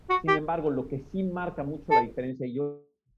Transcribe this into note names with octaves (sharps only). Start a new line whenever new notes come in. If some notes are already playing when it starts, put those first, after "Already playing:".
F#4
G4
A4